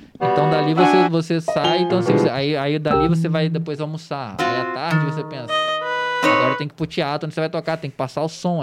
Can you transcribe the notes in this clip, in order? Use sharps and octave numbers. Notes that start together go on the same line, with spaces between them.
G3 B3 F#4
D4 F#4 E5 F#5 G#5
D#5
F3 G#5 F7 G7
A#2
B2 D3 E3 F3 G3 G#3
C2 G4 A#4 G5 E6
E3
C4 F4 F#4
D#3
D#5
B4
C4 D#4 C#5